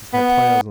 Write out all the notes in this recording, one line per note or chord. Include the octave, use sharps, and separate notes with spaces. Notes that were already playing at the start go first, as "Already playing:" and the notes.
B3